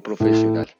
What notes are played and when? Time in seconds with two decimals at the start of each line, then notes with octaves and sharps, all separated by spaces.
0.20 A2